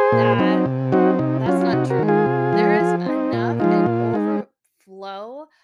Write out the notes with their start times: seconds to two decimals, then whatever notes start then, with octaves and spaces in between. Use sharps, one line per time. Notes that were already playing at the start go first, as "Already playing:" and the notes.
Already playing: G#4 C5
0.12 A#2
0.39 F#3 C4 D#4
0.66 C3
0.92 F#3 C4 D#4 F#4
1.19 C3 D#4
1.46 F#3 C#4 F4
1.61 F4
1.73 C3 D#4 F#4
1.90 F#4 A#4
1.99 D#3 G#3
2.08 F4 G#4
2.26 C3
2.53 F3 G#3
2.80 F3
3.06 C4 D#4
3.33 A#2 F4
3.60 F3 G#3 D#4 F4
3.86 A#2
4.14 G#3 D#4